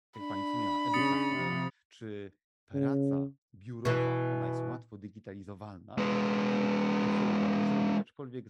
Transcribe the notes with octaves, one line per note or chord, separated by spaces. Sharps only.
D4 B5
C#3 C#4 D#6 A6 C#7
C3 F3
C#3
B2 E3
G#3 B3